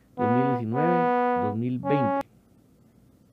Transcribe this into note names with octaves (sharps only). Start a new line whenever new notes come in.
B3
B3
C#4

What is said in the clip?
2019, 2020.